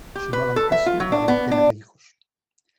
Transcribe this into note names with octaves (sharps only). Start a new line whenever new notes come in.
G4
B4
A4
E5
F4
F#3
D4
B3
D4